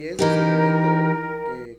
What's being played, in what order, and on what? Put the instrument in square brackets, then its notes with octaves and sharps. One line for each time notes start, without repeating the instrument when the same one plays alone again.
[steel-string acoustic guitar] E3 D#4 G4 [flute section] A#4